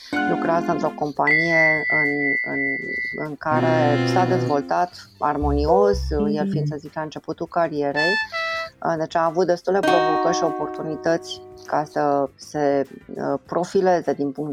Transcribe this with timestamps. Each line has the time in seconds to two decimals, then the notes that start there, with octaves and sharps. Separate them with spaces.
0.13 G#3 B3 D4 F4 G#4 F#5 F#6
1.27 B6 C7
3.51 B2 C4 F4
5.42 C#2
5.68 B4
5.93 C2
6.20 G#3
6.41 G3
6.53 D3
7.96 A5
8.33 E5
9.83 D#4 F#4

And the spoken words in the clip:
lucrează într-o companie în, în, în care s-a dezvoltat armonios, el fiind, să zic, la începutul carierei, uh, deci a avut destule provocări și oportunități ca să se uh, profileze din punct